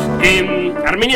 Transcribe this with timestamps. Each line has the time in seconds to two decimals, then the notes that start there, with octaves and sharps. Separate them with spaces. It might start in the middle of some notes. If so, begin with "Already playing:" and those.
Already playing: D2 D3 F#3 A3 D4
0.08 B3
0.20 D4
0.48 D4
0.76 D4